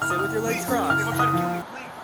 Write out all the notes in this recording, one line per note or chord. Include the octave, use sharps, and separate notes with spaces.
F#1 F6
D#6
F#1 F6
F3
F#2
F#1 F6
F#1
D#6
F3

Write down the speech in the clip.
me. Sit with your legs crossed. They're gonna try to kill me, please.